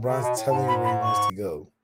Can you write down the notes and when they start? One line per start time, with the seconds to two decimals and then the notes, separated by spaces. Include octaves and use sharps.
0.09 C#3
0.23 B2
0.36 A2
0.50 G#2 A5
0.68 B5
0.84 B5
1.02 C#6